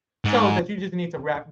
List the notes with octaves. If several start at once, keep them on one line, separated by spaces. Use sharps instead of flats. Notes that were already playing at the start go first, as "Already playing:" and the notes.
G#2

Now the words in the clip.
shows that you just need to wrap.